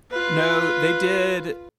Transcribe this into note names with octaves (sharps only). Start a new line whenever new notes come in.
F4 B4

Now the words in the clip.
No, they did